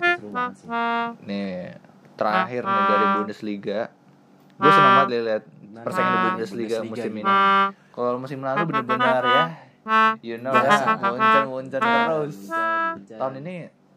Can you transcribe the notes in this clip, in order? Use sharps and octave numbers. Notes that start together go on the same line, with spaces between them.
F4
B3
A#3
F#3
G3
G3
F#3
G3
G#3
A3
A3
B3
A#3
B3
A3
A3
G#3
A3
G3
A3
A3
A#3
E4